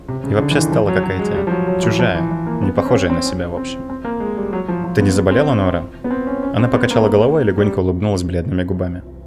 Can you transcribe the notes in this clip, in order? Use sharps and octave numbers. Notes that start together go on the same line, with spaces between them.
C3
C#3
D3
E3
D#3
F3
F#3
F#3
G#3
G3
F3
F#3
F#3
E3
F3
E3
E3
A#3
B3
C4
C#4
C4
C4
C#4
C4
C4
A#3
G#3
G3
F#3
F3
F3
B3
B3
C4
B3
C4
C#4
C#4
C4
B3
A#3
G3